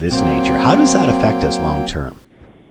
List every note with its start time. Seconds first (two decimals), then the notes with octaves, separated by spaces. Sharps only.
0.11 F#3 A#3 C4 G5